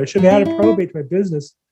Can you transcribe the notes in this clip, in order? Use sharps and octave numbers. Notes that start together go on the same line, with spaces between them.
F#3
C#4
E4
E4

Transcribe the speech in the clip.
I should have added probate to my business